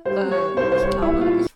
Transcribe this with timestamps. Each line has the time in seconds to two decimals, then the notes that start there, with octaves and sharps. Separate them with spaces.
0.05 G3 C5
0.31 G3 C#5
0.57 C2 C5
0.72 C5
0.82 G3 C#5
1.02 E4
1.08 A#2
1.21 F4